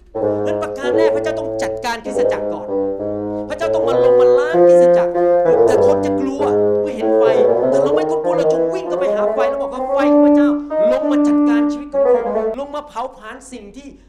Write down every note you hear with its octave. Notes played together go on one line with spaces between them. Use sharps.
A2
G#2
B2
A2
A2
A2
G#2
G2
G#2
G2
G#2
A2
A#2
B2
F3
F3
E3
A2
A#2
A2
G#2
G2
G#2
A2
C3
B2
A2
A#2
B2
C3
C#3
D3
D#3
F3
E3
D#3
E3
F3
F#3
G#3
G#3
A3
C#4
B3
C4
C#4
D4
D#4
D4
C#4
B3
A#3
G#3
A3